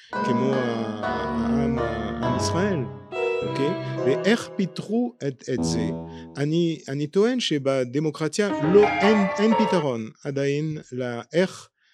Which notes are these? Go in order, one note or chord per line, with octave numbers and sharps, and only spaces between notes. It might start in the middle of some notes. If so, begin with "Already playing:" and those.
C#3 G#3 A#3 B4 C5
G#4
D2 A#3 B3 F#4 E5
F4 D5 D#5
G2 C3 G#3 A3 E4
F#4 A#4 B4 E5
C3 G3 E4
E3 F#4 C5 D#5
E2
D#4
F2 C#3
F5 G5 G#5 D7
D5 A5 C#6 D6 A6 B6
A4 C5 C#5 A#5